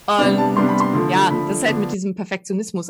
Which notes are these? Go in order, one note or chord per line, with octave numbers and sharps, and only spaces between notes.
C3 G3 B3 D4 D5
A5
C3 G3 B3 D4 C6
B5
C6
D3 F3 A3
D3 F3 A3 B5
D3 F3 B3 D4